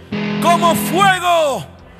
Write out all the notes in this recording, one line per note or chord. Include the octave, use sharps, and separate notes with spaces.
E3 G#3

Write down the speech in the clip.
como fuego